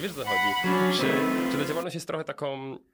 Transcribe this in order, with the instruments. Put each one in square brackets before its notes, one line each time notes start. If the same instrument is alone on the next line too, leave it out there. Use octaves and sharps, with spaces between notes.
[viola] F#5 B5
[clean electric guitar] F#3 [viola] C#4 D4
[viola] D#3 A3 [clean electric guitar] C4 B4
[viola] F3